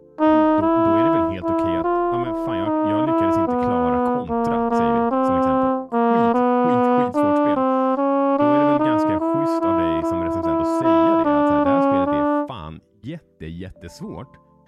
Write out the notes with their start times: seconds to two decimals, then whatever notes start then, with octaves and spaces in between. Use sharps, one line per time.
0.21 D#4
0.62 E4
1.43 E4
1.84 F4
2.25 E4
2.66 D#4
3.07 E4
3.48 B3
4.29 A#3
4.70 A#3
5.11 C4
5.93 A#3
6.34 B3
7.15 D4
7.56 C4
7.97 C#4
8.39 D4
8.79 D#4
9.20 E4
9.61 E4
10.02 E4
10.43 E4
10.84 E4
11.25 D4
11.65 C#4
12.06 D4